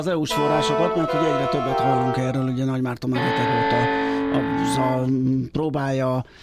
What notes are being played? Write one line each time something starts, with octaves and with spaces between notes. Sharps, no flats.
A3 F#4 B4 E5
F4 B4
G4 A#4
C#4 A4